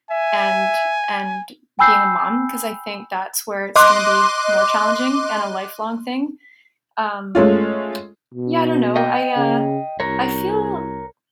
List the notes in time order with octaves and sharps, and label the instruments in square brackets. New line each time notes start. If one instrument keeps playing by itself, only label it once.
[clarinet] E5 [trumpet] G#5
[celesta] G5 G#5 B5 E6 G6 C7
[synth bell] D#5 C6 D6 F#6
[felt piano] G#3 A3 C#4 F4
[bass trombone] B2
[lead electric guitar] D#5 G5
[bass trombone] C#3
[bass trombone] C2 [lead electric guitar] A#4 C#5